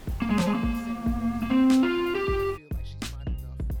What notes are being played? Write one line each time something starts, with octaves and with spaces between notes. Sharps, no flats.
A#3
G#3
F3
G#3
A#3
A#3
C4
F4
G4